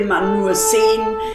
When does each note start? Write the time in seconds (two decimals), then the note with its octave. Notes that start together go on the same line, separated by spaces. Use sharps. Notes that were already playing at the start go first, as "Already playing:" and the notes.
0.19 A4
0.48 A4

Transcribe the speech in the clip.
man nur sehen,